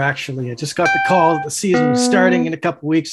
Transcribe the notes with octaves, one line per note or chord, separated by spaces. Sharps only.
G5
B3